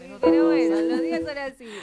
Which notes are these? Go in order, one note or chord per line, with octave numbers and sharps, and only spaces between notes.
E4 B4